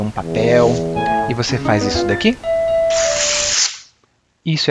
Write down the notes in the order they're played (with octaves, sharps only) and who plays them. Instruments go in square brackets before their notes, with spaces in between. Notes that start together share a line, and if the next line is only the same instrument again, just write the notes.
[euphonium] E2
[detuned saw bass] A2 [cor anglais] G#5
[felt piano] C#3
D#4
B3
F4
A6
[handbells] E5
E5
D5